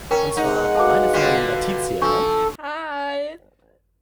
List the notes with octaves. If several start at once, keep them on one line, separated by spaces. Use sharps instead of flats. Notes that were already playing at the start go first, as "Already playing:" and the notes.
C#4 A#4 G5 A#5
G#3 D#4 F#5
F#4 A4 B4 F5 A5 D6
D3 G3 F4
F3 D4 A4 C#6